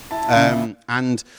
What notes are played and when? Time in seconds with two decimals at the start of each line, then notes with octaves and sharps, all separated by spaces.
0.11 E4 A5
0.35 C#3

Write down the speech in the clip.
Um, and